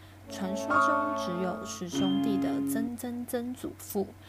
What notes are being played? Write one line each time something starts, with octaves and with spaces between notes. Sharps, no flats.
A3 C#4 C#5
C#6 D#6 F6
C#3 F4 G#4 G7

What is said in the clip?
传说中，只有十兄弟的曾曾曾祖父